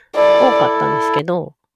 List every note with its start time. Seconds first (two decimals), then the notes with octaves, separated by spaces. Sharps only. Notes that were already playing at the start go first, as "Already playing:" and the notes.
0.16 E4 A4 D5